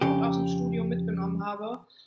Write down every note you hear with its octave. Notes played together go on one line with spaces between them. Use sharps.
F2 C#3 G4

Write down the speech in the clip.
und aus dem Studium mitgenommen habe.